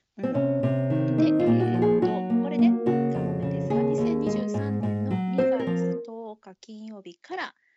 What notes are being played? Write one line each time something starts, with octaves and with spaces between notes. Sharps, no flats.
C4
C3 C#4
C3
D#3
C4 D#4
F4
A#2
F#4
F3
G#4
F#3 F#4
A#3
A#3
C#3 F#4
F2
C#3
D#2 G#4
D#2
G#3
G#2
G#2
F#3
C4 C5
A#4
F3